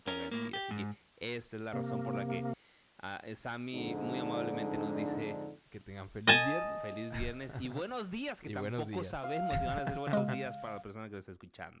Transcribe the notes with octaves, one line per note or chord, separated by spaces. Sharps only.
C#4 A#4
A2 A#3
G4
G#2
C3 A#3
F2 G#2 D3 D4 D#4
D#5 G#5 A5
F5
C#3 G#3